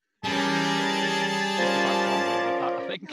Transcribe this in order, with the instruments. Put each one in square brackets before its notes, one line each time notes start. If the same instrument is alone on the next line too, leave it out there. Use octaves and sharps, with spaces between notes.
[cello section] E3 C#4 A#4 [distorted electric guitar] G3 [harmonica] G#4 A5
[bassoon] F3 [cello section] C#4 A#4 D5